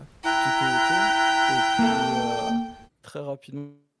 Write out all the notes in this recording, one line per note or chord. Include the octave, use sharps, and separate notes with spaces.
E4 G5 A#5 F#6
A#3 A4